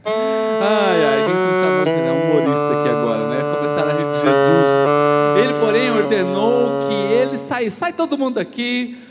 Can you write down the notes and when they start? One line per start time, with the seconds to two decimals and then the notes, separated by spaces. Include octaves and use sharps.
0.06 A3
1.27 F#3
1.86 E3
2.46 D3
3.06 D3
4.26 C#3
4.86 D3
5.45 D3
6.04 C#3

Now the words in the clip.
Ai, ai, a gente não chamou de humorista aqui agora, né? Começaram a rir de Jesus. Ele, porém, ordenou que ele saísse, sai todo mundo daqui,